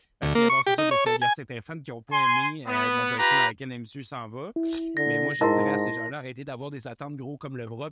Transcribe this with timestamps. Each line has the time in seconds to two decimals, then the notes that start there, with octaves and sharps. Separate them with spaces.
0.22 D2
0.35 A#3
0.50 C#6
0.67 G4
0.78 D#4
0.91 C#5
1.06 A4
1.22 G#5
2.11 G#5 C6
2.66 B3
3.18 F4 G4 B4 A#5
4.56 E4
4.97 D3 A#6
5.41 G#2 E4 A#4 D#5 A5 C6